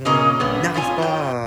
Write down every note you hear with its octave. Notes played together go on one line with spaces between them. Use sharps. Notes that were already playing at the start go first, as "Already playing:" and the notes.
C#3 A#3 C#4 D#5 A#5
G2 A#2 B3
F2 F4 C#5 G#5
G5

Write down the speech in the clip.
on n'arrive pas